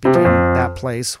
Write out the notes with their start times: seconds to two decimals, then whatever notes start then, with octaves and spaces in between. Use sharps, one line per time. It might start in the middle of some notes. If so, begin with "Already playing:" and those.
0.05 C3
0.15 F3
0.25 F2